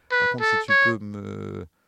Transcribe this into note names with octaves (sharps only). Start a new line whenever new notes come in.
B4
A4
C#5